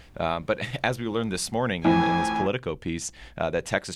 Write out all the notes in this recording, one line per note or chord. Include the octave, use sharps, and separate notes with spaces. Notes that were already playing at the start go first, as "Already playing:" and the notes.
F2 A2 E3 E4 G#5